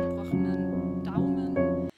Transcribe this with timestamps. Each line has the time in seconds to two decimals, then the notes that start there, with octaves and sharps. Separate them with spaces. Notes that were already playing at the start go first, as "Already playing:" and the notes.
Already playing: F2 C#5
0.31 C#3 F#3
0.72 F2
1.15 C#3 F#3
1.56 F2 C#5